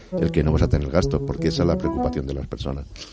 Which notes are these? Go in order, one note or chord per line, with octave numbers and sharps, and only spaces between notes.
F#3
E3
B2
C#3
C#3
E3
C#3
F#3
E4
B3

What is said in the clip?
el que no vas a tener gastos, porque esa es la preocupación de las personas.